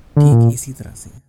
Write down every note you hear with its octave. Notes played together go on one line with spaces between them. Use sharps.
D3
A#2